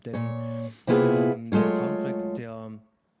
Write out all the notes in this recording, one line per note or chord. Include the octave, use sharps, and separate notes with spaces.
A#2 C#5
C3 A#3 B3 E4 F4 G#4
F#3 G#3 A3 F4 C#5